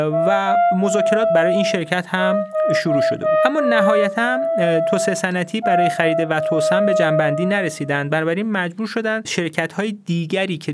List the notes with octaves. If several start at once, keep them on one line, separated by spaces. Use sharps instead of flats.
E5
F5
E5
D#5
D#5
E5
D#5
D5
E5
F5
E5
D#5